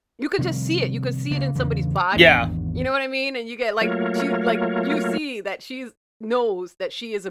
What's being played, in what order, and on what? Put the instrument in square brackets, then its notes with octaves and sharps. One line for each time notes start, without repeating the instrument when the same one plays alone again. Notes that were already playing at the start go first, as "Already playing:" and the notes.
[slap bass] C3 D#3 F3 G3
D2 C#3 A#3
E2 G2 C#3 E3
G#1 E2 B3 D4
[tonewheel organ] F#3 A3 A#3 F4 A#4 C#5